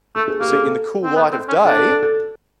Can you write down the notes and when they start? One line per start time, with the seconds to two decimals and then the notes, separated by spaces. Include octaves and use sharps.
0.15 A3 A4
0.28 G#4
0.40 A#3 G4
0.49 A4
0.53 G#4
0.65 A4
1.04 C4
1.16 B3
1.32 C4
1.49 C#4
1.65 D4 A4
1.77 A4
1.90 A4
2.03 A4